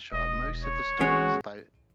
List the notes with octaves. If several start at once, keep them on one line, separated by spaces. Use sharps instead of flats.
E1 D#5
C#5
E3 G#3 C#4 F#4